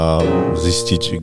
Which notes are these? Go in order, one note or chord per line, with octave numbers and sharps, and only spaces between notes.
F#2 A#2 C#3 F#3 C4 D#4